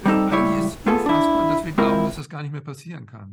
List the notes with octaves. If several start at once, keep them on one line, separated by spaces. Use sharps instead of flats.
G3 C4 D#4 A4
C#2 G3 E4 C#5
A3 B3 F4 G#4 A4
D4 E4
G#3 C4 E4 F4 A#4 C5